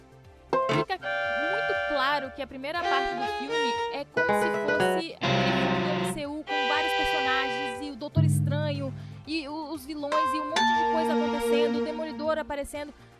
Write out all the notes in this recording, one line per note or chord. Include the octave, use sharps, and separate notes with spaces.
C5
D#3 F3 A3
D5 F5 G5
F4 G4
G#4
A#4 A#5
B4
G#3
B4
E5
B4
F#3
C2 C3 F#3 F4
G4 B4
G#2 D3
C5
A#3 A#4 A5